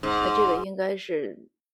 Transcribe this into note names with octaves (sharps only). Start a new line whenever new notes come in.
G#2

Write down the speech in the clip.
那这个应该是